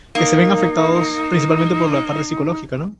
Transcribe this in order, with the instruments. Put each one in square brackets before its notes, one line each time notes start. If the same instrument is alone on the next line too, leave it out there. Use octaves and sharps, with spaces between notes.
[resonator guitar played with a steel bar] A#3 [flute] D#4